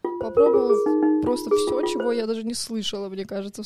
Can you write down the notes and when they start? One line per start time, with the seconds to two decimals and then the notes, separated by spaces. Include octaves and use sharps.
0.05 F4
0.21 C5
0.37 A#4
0.46 F4
0.53 G#4
0.70 G#4
0.86 D#4
1.03 D#4
1.26 F4
1.51 G#4
1.67 F4
1.83 F4
2.00 C5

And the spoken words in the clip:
попробовал просто все, чего я даже не слышала, мне кажется.